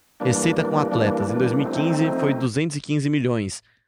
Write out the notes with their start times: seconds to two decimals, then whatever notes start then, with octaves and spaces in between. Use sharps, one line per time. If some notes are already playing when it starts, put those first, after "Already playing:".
0.20 E3 G3 A#3 D4
0.56 E3 G3 A#3 D4
0.91 E3 G3 A#3 D4
1.27 E3 G3 A#3 D4
1.63 F3 A3 C4 D#4
1.99 F3 A3 C4 D#4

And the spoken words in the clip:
Receita com atletas em 2015 foi 215 milhões.